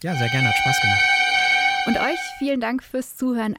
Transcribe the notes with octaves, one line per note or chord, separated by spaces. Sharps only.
F#5 G5 G6 C#7